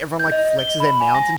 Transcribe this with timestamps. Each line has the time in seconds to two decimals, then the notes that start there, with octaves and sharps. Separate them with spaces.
0.19 G6
0.32 D#5
0.45 D#5
0.59 G7
0.80 B5
1.01 G#5
1.15 A#6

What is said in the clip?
everyone like flexes their mount and